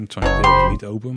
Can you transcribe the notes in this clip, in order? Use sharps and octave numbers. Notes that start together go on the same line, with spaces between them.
F#1 B2 F#3 C#5
G4 C5 B5 C6